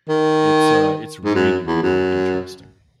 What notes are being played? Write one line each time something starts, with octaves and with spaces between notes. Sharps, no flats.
D#3
G#2
F#2
E2
F#2